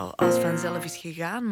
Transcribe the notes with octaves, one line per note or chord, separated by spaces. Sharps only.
A#2 F3 C4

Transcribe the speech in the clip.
als vanzelf is gegaan.